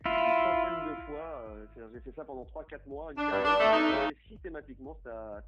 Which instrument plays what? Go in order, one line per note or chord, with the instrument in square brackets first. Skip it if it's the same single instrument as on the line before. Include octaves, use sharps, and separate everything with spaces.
[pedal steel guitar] E4 F4
[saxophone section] D4
G2
D4
A3
D#4
C#3